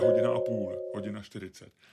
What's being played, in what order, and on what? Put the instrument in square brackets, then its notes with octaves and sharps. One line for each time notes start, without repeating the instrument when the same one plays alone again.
[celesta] F#4 C5 C#5 D#5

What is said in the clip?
hodina a půl, hodina 40.